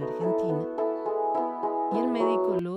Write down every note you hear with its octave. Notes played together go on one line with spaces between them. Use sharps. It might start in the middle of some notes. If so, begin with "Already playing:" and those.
Already playing: F#3 A3 B3 D#4
E4 A4
B3
E4 A4
G#3
B3 E4
G#3
B3 E4
F#3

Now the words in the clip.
Argentina, y el médico lo